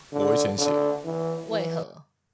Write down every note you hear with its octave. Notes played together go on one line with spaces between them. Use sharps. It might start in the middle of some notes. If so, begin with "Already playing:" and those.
D3
D3
E3
E3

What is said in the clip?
我会先写。为何？